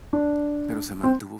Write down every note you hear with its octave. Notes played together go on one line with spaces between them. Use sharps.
D4
C4